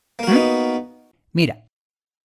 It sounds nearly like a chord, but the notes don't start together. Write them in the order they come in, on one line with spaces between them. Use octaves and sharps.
A#3 A#4 F#4 B3 D#4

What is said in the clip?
¿Mm? Mira,